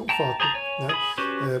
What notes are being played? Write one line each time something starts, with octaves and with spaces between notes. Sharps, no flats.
G5 A5 A#5
G#4 C5 A5 A#5
C#5 G#5
G#4 B5
C#4 F#4 G4 B4 C5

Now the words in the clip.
é um fato. Né? É,